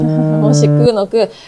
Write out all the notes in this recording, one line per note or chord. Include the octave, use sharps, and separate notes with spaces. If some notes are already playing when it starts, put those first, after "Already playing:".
Already playing: D#3
D3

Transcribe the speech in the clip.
もし空の空